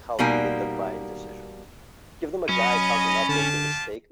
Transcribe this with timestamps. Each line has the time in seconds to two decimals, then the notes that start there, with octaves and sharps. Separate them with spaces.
0.19 B2 G3 A#3 D#4 G#5
2.49 F#3 C#4 D#5 B5
3.29 D3 F4 G4 A5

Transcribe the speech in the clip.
how to make that buying decision. Give them a guide how to not make a mistake